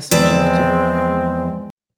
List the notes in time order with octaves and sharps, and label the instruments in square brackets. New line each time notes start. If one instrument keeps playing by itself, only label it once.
[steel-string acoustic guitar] E2 D5 E5 [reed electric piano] F3 [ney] G#3 [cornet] C4